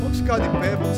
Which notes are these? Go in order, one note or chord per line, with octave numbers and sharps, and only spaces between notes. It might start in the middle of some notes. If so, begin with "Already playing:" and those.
A1 C#4
D3 C4
E4